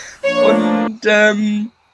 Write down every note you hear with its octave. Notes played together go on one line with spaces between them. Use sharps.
F3 A#3 D4 C#5